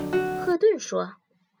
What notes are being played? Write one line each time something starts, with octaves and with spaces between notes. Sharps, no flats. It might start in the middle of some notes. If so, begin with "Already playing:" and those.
Already playing: F2 D3 F#3 D4
F#4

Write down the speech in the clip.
赫顿说